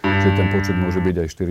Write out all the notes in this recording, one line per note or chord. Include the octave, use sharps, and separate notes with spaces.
G2